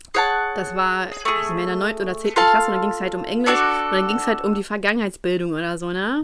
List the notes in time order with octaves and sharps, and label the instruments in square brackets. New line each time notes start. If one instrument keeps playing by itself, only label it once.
[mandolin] G#4 C#5 F#5 A5
A3 D4 G#4
F4 A4 F5 A5
D4 F#4 A4 D5